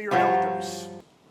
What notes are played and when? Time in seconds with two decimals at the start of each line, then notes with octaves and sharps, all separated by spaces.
0.11 G2 F3 F#3 C#5